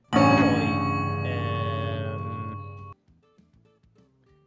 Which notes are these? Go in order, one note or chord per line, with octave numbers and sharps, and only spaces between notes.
A1 D2 G2 C#3 C#4 C#6 F#7